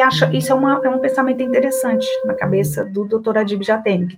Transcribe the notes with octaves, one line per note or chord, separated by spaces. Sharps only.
D#3
C5
C5
D3